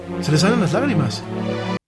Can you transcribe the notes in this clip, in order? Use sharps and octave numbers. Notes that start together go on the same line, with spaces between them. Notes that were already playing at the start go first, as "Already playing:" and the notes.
Already playing: F#2 F3
G#4
G#2 F3
A2 F#3 A4
B4 D5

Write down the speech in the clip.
se le salen las lágrimas.